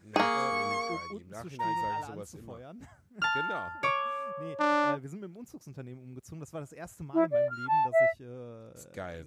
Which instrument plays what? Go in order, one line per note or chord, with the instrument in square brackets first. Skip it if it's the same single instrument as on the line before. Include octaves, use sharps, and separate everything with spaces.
[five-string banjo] A#3 G#4 [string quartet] C#6
[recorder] A#5
[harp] A5 F6
C#5 D6
[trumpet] D4
[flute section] E4
D5
F6
A5
E5